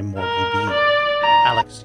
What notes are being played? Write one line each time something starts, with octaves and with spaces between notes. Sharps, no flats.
A#4
D5
A#5